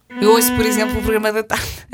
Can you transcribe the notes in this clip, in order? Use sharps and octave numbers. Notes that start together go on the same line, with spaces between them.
B3